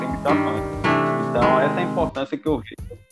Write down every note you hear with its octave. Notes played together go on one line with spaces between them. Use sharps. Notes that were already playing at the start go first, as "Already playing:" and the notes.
Already playing: E3 G#3 C#4
G2 D#3 G3
C3 E3 A3 D4
D#3 G#3 C4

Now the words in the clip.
limitações. Então, essa é a importância que eu vi